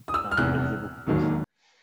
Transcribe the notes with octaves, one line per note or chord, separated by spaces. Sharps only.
D#6
E6
F6
F1 E2 C3 F#6
E1 D#2 D#3 F#3